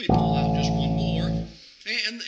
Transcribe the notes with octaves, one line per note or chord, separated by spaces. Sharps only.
A1 D3